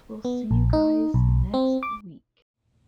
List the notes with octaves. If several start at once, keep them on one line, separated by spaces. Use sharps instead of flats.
B3
A#1
D#4
B1
C4
D6